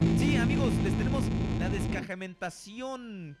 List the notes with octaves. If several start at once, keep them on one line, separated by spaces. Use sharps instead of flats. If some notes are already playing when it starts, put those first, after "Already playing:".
E1 A#1 A2 E3